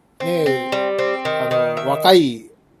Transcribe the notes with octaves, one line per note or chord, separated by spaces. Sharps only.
C4
C4
G3
C4
D#3
D#3
E5